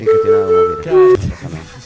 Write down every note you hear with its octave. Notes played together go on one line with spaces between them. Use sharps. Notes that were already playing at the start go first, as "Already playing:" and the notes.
A4
A4
A4
F#4